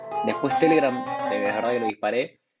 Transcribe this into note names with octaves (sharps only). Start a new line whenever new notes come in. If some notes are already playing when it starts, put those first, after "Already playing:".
Already playing: C3 E3 A3
G#4
F4
C4
C4
C4
C#4
C#4
C4
A#3
C4